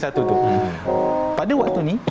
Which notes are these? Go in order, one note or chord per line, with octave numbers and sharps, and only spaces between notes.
G#2 F#3 D#4 F#4
G#2 D#3 F#3 C4 D#4
F#2 D#3 F#3 A#3 C#4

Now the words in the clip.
satu tu. Pada waktu ni